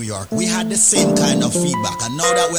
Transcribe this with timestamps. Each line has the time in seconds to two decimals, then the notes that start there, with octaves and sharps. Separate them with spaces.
0.32 A3
0.96 E3 G3 A3 A#3 D4
1.55 F3
1.74 B5
2.23 B4 F5 D#6 A#6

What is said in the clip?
York, we had the same kind of feedback. And now that we